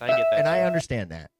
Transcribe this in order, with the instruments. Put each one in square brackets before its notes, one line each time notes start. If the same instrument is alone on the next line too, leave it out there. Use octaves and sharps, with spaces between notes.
[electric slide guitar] E5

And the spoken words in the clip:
I uh, get that. and I understand that.